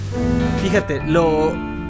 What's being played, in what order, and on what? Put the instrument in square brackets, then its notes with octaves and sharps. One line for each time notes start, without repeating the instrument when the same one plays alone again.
[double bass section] A#1 E2 A3 B3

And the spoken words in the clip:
Fíjate, lo